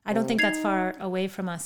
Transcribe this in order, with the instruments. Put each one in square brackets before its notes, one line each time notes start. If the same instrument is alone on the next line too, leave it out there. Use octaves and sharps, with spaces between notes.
[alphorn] C3
[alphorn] D#4 [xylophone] G#6 C7 F7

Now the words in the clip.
I don't think that's far away from us.